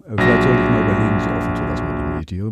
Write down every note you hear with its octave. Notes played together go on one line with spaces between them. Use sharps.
A#1 F#3 A#6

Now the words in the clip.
Äh, vielleicht sollte ich mal überlegen, sie offen zu lassen, wenn ich meditiere.